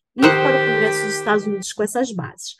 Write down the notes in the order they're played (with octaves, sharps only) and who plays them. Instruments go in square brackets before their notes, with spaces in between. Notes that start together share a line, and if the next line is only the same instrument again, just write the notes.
[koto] D#3 C5 F#5 [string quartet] G4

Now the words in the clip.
ir para o Congresso dos Estados Unidos com essas bases.